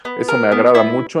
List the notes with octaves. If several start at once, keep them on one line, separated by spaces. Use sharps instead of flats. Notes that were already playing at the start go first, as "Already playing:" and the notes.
B3
A#4
B3
E4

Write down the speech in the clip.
Eso me agrada mucho.